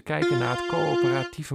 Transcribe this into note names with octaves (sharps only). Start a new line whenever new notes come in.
F4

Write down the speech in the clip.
kijken naar het coöperatieve